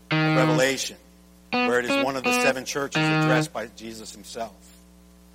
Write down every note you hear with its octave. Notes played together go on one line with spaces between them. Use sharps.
D#3
B3
C#4
B3
D#3